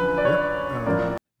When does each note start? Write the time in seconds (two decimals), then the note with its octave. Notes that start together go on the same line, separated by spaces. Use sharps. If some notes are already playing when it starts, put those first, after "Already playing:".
Already playing: F#2 D3 F3 B4
0.18 D5
0.25 C#5
0.86 A2 F3 A#3 D5